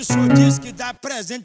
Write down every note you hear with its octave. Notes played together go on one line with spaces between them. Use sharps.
B2 B3
C#3 C#4